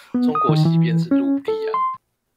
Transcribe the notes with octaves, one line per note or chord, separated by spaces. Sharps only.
B3
D#6
D#3
E3
C#4
A4
C6